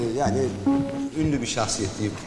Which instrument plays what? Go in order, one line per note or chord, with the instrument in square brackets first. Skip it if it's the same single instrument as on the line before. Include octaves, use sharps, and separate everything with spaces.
[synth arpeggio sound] G2
C#4